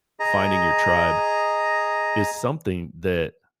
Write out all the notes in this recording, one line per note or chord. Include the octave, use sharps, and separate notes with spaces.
G#4 D#5 A#5